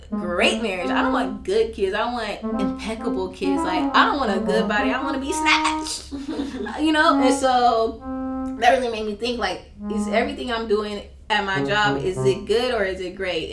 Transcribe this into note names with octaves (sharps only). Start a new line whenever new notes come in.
G#3
A3
C4
A3
C4
C4
C#4
E4
D#4
C#4
C4
G#3
A3
F#3
G#3
C4
D#4
D#4
C#4
C4
G#3
C#3
C#3
C3